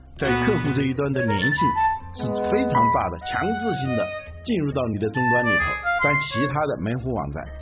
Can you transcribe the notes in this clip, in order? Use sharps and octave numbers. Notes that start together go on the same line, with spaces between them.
A#2 B3 F#4
C#5
A#4
A6
B5
A5
G#3 B3
B5
F#5
D#5
A5
D5
G#4
F5
C6
C#5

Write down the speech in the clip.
在客户这一端的粘性是非常大的，强制性的进入到你的终端里头，但其他的门户网站